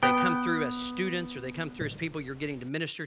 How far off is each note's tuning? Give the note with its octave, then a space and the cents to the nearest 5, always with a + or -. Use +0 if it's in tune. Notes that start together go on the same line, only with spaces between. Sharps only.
B3 +0 G5 -15